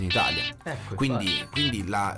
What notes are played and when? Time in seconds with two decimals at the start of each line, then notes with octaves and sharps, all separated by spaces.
0.11 D4
1.27 D4
1.57 E4